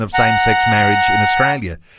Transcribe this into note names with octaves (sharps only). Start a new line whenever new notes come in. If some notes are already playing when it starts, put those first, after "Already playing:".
F#5 A#5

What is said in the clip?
of same-sex marriage in Australia.